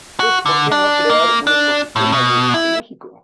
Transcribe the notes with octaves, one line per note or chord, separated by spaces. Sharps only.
F#4
D3
D4
A#3
D4
A2
B2
E4